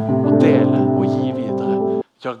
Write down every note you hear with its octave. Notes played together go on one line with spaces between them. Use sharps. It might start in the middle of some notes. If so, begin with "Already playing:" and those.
Already playing: A2
C3
D4
A3
C4
A3
G3
G3
C4
C4
G3
G3
A3